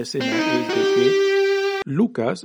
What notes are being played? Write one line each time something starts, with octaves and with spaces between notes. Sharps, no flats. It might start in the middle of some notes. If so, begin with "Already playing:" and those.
C4
E4
D#4
F#4
G4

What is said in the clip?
escena es de que Lucas,